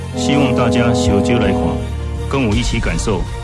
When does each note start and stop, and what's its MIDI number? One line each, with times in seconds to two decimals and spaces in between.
0.13 1.97 56
0.13 1.97 58
0.13 1.97 59